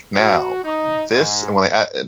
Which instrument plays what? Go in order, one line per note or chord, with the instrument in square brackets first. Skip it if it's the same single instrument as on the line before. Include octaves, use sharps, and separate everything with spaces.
[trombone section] F#4
D#4
G#2